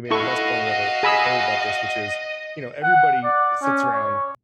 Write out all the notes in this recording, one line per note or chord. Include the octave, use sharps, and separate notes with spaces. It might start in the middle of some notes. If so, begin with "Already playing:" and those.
E4 F#4 A4 D#5 F5 C#6
G#4 B5 E6
F#5
D5
C#4
C#5